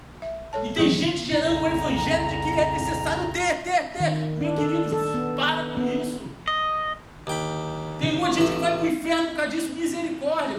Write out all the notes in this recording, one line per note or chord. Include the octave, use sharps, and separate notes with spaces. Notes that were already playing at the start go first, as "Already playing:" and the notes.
E5
G#3 A4 C#5 A5
E3 F#3 A3 A#3 G4 G#4
C2 F2 C#3 A#5
D#3
D4
A4
A4
B3
B3
D#5
D#2 G5 B5
A1 E5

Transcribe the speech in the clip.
E tem gente gerando um evangelho de que é necessário ter, ter, ter. Meu querido, para com isso. Tem um monte de gente que vai para o inferno por causa disso, misericórdia.